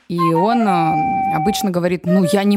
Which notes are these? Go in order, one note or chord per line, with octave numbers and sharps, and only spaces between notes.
C6
A#5
G5
F5
G5
D#5
D5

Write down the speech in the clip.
и он а, обычно говорит, ну, я не